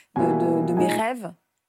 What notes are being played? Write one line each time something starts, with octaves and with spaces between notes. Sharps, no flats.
B2 G3 A#3 E4 G#5
A#2 G#3 D#4 G#5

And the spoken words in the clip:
de, de- de mes rêves.